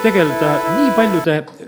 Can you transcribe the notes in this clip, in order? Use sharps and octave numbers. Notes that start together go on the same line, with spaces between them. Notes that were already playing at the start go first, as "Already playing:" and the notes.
Already playing: A4 B4
E4
E4
A4